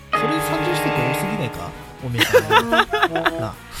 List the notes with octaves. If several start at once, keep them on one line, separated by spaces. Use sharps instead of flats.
D3 D#3 G#4 D#5
D#3
A#3
F5
E3
E3